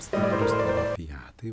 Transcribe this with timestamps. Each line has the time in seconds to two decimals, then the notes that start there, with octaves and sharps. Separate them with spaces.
0.13 A2 G3 D#5
0.23 D5
0.32 C5
0.41 A#4
0.51 C5
0.60 D5
0.68 C5
0.77 D5